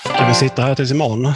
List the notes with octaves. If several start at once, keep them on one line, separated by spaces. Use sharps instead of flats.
F3 D4 G4 B4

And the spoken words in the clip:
Kan vi sitta här tills imorgon?